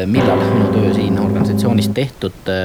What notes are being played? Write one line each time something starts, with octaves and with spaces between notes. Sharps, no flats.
G#2 F#3 G#3 C4 G4 B4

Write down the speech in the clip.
millal minu töö siin organisatsioonis tehtud